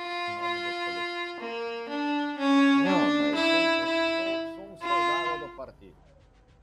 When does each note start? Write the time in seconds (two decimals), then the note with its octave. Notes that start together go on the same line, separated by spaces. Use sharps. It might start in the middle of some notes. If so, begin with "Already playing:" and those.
Already playing: F4
0.42 F4
1.40 A#3
1.89 D4
2.37 C#4
2.87 D4
3.35 E4
3.84 E4
4.82 F4